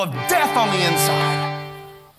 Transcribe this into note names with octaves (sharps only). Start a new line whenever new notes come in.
D3 G4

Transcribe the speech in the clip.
of death on the inside.